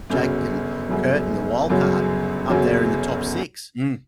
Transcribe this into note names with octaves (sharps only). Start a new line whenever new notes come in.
G1 F#2 C#3 F#3
G1 F#2 C#3 F#3
G1 F#2 C#3 F#3
G1 F#2 C#3 F#3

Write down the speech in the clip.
Jake and kurt and the wild card up there in the top six mm.